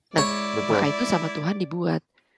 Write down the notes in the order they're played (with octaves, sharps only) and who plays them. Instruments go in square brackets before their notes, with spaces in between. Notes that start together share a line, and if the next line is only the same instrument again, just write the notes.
[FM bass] G#3 [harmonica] E4 [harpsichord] C#5 [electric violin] D5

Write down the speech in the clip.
Nah, maka Betul. itu sama Tuhan dibuat